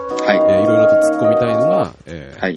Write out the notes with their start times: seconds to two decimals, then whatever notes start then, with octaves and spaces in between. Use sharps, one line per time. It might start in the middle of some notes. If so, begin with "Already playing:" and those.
Already playing: C#4 B4 C#5
0.10 F#3 B3 D#4
0.33 D#3 F5
0.45 D#5
0.56 A#3 D#4 C#5
0.68 F5
0.79 D#3 D#5
1.02 A#3 D#4
1.24 B2 D#5
1.47 A#3 C#4